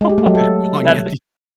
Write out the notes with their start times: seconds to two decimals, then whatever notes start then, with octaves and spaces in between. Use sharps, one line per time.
0.01 G#3
0.09 G4
0.18 A3
0.26 F#3
0.35 A4